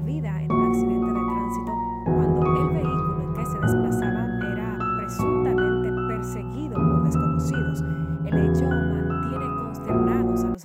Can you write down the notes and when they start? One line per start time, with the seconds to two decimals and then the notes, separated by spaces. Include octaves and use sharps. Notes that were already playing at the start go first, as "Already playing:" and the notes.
Already playing: D#2 D#3 F#3
0.50 A#1 A#2 F#3 C#6
1.02 D#6
1.15 C#6
1.28 B5
1.67 A#5
2.06 F#1 E2 D#3 F#3 G#5
2.42 D#6
2.45 C#6
2.85 D#6
3.37 D#6
3.63 B1 A#2 F#3 F#6
4.02 G#6
4.41 F#6
4.80 E6
5.19 B1 B2 F#3 C#6
5.58 F#6
5.97 E6
6.75 E1 D#2 C#3 E3 D#6
7.15 E6
7.54 F#6
8.32 E1 E2 C#3 F#3 G#6
8.71 F#6
9.10 E6
9.36 D#6
9.88 A#1 A#2 F#3 D#6